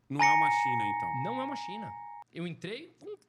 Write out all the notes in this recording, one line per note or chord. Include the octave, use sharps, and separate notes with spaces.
G#5 A#5 A#6 C#7